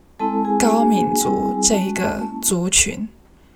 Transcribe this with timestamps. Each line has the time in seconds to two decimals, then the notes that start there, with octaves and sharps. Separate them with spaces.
0.20 G#3 C4 E4 A4 A5
0.45 G#4 G#5
0.70 A#3 D4 F#4 G#4 G#5
1.20 G3 C4 E4
1.71 G#3 C#4 F#4 A5
1.95 A5
2.19 A#3 C#4 E4 A5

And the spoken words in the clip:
高敏族这一个族群